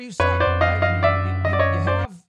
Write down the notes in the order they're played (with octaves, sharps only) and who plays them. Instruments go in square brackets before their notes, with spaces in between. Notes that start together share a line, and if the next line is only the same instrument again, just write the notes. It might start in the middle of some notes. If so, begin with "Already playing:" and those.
[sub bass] F2 [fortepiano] B4 C#5
[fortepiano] C5 D5
[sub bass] F2
[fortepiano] D#5 F5
[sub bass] F#2
[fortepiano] D#5 F5
D5 E5
D#5
D5
C#5 D#5
C5 D5